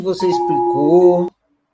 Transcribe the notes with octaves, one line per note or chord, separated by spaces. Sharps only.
A#5
F4 G#5
F4
F4
F4
F4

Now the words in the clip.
você explicou,